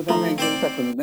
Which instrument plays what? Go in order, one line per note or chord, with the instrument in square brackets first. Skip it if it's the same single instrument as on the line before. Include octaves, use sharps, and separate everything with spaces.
[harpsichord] F3 [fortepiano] A3 F4 A#5
[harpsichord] C4 C5 D5